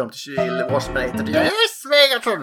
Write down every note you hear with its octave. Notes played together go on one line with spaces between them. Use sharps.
F3 D#5 E5
A#1 A#2 F3
D#1 F4 F#4
F#2 A2 A3 A#5
E2 D#4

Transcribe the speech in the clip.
de till Waspinator. Yes, Megatron.